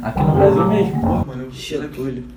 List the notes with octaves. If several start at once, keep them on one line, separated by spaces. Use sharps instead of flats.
B1 C#3 F#3 G3
F#2 A3 C4 F4 G4 G#4
A#2 F#3 A3
A5 D6 E6
A3 A#3
F#1 F2 C3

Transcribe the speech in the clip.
Aqui no Brasil mesmo. Porra, mano, eu, Getúlio.